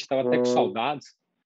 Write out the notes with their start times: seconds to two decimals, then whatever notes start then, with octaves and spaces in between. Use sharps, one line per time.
0.23 B2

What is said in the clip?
Estava até com saudades.